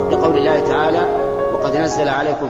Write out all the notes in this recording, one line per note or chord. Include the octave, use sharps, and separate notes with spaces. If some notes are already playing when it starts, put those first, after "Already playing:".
Already playing: F#2 F#3 C#4 G#4 A#4
F#4
G#4
A#4
A#4
G#4
G#4
C#5
C#5
D#5
F#5
G#5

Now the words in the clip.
لقول الله تعالى وقد نزل عليكم